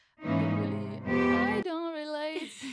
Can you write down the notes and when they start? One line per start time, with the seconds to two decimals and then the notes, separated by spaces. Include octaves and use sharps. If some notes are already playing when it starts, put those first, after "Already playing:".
0.22 G#2 E3 A#3 C#4 D#4
0.61 C3
1.04 F2 C3 G#3 B3 G4